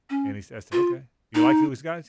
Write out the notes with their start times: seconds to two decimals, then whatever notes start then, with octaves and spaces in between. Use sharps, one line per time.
0.10 C#4
0.73 F4
1.35 D#4